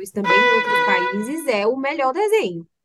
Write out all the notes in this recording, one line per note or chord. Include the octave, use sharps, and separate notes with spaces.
B4
B4